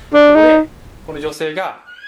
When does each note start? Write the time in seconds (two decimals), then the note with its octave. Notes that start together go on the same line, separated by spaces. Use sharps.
0.14 D4
0.35 D#4